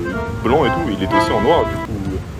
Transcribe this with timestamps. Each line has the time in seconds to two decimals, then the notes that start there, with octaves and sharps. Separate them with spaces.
0.04 C5
0.12 A3 A#3 A#4
0.29 C3
0.44 F3
0.61 C3 C4 C5
0.78 A3
0.94 C3
1.11 F3 E4 E5
1.27 C3
1.44 A3
1.60 C3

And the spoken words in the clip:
blanc et tout, il était aussi en noir, du coup